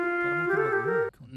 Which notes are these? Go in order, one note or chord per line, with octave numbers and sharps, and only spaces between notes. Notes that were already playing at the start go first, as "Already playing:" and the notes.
Already playing: F4
G4
A4
G4
A#4